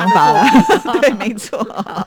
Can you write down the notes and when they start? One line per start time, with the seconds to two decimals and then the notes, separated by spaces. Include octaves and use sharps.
0.06 A#5
0.20 A5
0.34 G#5
0.47 A5